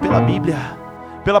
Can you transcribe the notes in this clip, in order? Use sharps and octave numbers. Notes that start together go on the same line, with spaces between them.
D4
A#2
B2
D3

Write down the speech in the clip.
pela Bíblia, pela